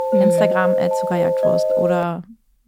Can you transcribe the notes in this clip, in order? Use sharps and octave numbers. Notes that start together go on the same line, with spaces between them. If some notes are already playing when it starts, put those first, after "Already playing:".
Already playing: C5 A5
C5
D#5
C5
A5
C5
D#5
C5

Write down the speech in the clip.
Mhm. Instagram at Zuckerjagdwurst oder